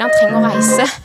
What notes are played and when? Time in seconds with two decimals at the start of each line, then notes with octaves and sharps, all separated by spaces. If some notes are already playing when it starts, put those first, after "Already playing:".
0.04 D#5
0.29 D2
0.54 C5
0.69 C5